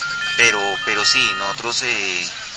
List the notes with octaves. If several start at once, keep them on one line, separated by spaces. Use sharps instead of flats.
F6
A6 D#7 G7
F6
A6 D#7 G7
D#6
A#6 F7
D#6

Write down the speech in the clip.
pero, pero sí, nosotros eh,